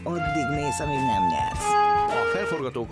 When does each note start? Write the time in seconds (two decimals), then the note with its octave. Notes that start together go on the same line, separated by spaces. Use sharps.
0.16 F5
0.63 A5
1.61 G#4
2.10 A#4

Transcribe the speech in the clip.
Addig mész, amíg nem nyersz. A felforgatók